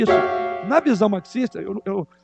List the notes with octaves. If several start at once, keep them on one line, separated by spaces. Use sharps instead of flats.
F#4 G4 C#5 E5 F5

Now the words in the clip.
isso. Na visão marxista, eu, eu